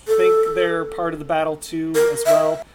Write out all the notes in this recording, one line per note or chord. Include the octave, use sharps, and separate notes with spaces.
A4
A#4
E5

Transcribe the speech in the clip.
think they're part of the battle too as well.